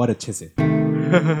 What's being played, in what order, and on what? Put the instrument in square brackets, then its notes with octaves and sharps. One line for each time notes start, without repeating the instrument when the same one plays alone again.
[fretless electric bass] C3 [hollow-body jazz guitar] D#3 A3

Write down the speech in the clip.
और अच्छे से।